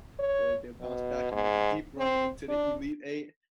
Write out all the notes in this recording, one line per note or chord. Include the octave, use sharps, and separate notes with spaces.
C#5
B2
G#2
C4
D4